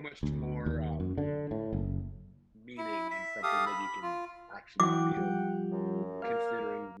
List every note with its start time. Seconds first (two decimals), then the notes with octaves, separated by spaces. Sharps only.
0.23 D2
0.66 D#2
1.00 F#2
1.18 D3
1.51 A2
1.73 F#1
2.77 E4
3.11 E5
3.43 G4 A4 F5 D#6
3.66 B5
4.02 F4
4.80 E3 F#3 F#5 G5 D6
5.17 F3 G3
5.71 F#2
6.22 A#3 F5